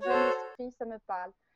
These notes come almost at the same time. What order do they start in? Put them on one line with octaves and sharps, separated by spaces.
C#5 F#4 C5 A4